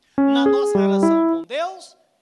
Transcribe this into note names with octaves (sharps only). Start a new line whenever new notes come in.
C#4
G#4
G3
E4